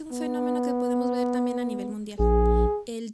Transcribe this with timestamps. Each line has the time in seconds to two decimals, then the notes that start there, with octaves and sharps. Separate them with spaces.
0.12 B3
2.19 A#1 G#4